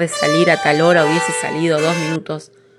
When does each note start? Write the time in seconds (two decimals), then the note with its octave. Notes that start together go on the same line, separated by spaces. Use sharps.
0.12 D5
0.52 G5
0.95 G4 A4 B4
1.77 D4 C5 C#5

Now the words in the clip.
de salir a tal hora hubiese salido dos minutos